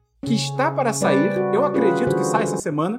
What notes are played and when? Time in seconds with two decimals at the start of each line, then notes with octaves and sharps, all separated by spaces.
0.23 C#3 C#4
1.01 G3 C4 B4 D5
1.36 F#4
1.74 C#4 F4 G4 G#4 B4
2.07 D3 E3 F#4 G#4 C5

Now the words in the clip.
que está para sair. Eu acredito que sai essa semana,